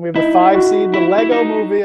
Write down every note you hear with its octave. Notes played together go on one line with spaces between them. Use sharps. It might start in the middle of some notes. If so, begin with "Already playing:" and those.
D#4 E4
F#4
E4
E4
D#4